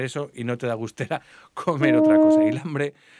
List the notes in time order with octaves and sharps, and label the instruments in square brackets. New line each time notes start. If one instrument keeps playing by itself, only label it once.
[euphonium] D#4